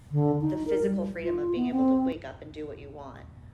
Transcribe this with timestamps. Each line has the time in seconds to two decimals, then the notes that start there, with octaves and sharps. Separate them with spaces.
0.12 D3
0.41 D#4
0.67 A#4
0.83 G3
1.23 F4
1.56 B3
1.71 C4